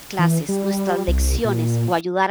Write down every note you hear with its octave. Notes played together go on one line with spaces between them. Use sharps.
E3
G3
C2
A#2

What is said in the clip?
clases, nuestras lecciones o ayudar